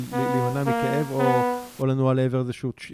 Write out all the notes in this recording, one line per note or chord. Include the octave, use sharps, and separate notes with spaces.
B3
A#3
B3